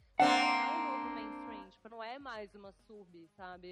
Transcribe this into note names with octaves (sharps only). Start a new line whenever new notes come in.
A#3 C4 D4 F#5